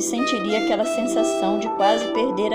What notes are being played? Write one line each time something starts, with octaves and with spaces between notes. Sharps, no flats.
D#5
F5
E5
E5
D5